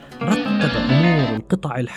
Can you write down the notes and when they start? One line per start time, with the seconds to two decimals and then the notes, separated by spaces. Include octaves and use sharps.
0.21 A#3
0.31 B3 D4
0.45 G#3 C4
0.60 A#3 B3 C#4
0.74 C4 D4
0.89 B3 D4 E4
1.03 D#4 F4
1.18 C4 D4 E4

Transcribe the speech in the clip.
رتب أمور القطع